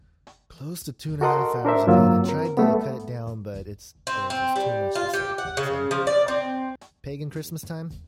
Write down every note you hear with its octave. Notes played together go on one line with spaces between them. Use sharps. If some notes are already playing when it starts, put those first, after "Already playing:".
F#4 A4 A#4 D#5 F#5 C6
D4 A#4 C5 E5
G2 D3 F#3 A#3 F4 E6
C4 A#4
G3 A3 B3
C4
C4
G3
F4
G4
F#5
C#3
F3
D5
C4